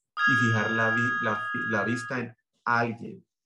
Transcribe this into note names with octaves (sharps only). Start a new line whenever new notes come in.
D#6 F6 G#6 F7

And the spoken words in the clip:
y fijar la, la, la vista en alguien